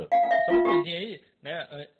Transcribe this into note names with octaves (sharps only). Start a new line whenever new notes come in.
F5
F5
E5
F4
G4
F4